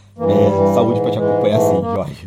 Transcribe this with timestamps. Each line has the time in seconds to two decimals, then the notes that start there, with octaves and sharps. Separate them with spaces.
0.18 G2 E3 A#3
0.27 G3
0.34 F#3
0.42 G3
0.51 G2 E3
0.84 G#2 E3
1.15 G#2 E3 G#3
1.48 G#2 E3 A3
1.80 A#3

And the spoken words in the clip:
é, saúde para te acompanhar assim, Jorge.